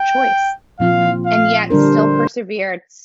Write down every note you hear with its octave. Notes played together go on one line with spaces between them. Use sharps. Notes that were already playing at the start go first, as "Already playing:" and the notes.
Already playing: G5
A#2 F3 C4 F4 F5
F5
D3 G3 D4 A#4 C5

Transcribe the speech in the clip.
choice. Mm-hmm. And yet still persevered,